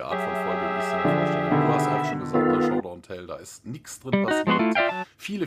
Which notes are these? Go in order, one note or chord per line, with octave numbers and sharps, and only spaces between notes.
F#3 G4 G#4 E5
D3 F3 D4
B2 D3 D#3 B3
D#3 B3 F4 A4
G3
D#4 F#4
F3 G#3 B3 F#4 C6
A3 E4 F4
F4 D5 E5 F5 G5
F#3 A5